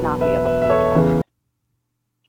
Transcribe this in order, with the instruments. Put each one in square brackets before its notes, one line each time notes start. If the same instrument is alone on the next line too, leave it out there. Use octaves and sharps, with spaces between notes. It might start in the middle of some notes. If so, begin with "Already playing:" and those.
Already playing: [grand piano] E1 E2 B2 F#3 B4
B4 E5
B4 E5
E5
A4 C#5
E2 C#3 E3